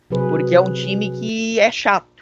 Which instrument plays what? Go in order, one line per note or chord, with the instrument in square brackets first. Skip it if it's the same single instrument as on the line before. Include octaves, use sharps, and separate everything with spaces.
[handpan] C3 F#3 G#4 B4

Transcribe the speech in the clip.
porque é um time que é chato.